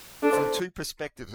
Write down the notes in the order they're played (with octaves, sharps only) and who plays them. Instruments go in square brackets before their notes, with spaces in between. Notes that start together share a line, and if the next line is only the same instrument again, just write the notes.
[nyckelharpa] D4 [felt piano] A4
[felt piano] C5